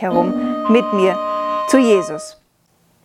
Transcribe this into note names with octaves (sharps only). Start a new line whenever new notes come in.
A#3 B3 D4 D#5
C6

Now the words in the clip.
herum mit mir zu Jesus.